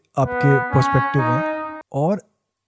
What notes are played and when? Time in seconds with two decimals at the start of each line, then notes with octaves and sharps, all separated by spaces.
0.25 B3
0.71 C#4
1.18 D#4